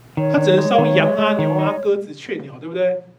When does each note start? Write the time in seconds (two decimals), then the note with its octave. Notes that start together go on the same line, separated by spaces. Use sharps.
0.17 D#3 C#5
0.37 D#3
0.58 G#3
0.78 D#3
0.99 G#3
1.18 G#3
1.39 D#3
1.59 D#4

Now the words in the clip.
他只能烧羊啊、牛啊、鸽子、雀鸟，对不对？